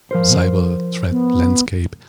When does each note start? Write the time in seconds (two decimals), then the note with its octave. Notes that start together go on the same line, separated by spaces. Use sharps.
0.11 F3 A#4 C5
1.11 B3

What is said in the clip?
mhm. Cyber Threat Landscape,